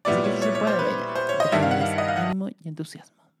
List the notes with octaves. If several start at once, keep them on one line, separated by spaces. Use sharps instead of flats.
A#2 G3 B3 E4 D5
C#5
C#5
C#5
C5
B4
C5
C#5
D#5
G2 D#3 G3 E5
F5
F#5
F5
D#5
F5
F#5